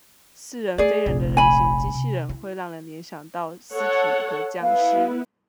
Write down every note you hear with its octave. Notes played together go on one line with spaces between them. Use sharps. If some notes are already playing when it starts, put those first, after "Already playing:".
A3 G#4 D5
F1 A#1
G#5 B5
C3
E4
A4 C#5 F#5
B3 E4 B4 F5